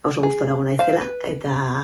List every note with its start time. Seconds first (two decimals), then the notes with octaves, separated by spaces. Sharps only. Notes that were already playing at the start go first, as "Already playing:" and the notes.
0.23 G#4
0.79 C5 F5
1.01 B4